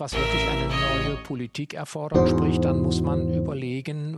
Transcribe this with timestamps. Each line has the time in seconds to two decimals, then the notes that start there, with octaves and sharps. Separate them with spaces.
0.12 A1 A#4 E5
0.69 C#5 D#5
2.14 E2 G#2 F#4 C5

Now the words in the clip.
was wirklich eine neue Politik erfordert. Sprich, dann muss man überlegen,